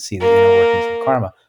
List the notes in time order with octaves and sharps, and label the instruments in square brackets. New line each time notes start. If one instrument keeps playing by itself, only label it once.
[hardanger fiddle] A#3 A#4